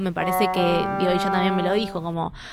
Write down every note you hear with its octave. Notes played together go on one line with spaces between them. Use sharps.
F#3
G3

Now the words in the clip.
Me parece que, y ella también me lo dijo, como,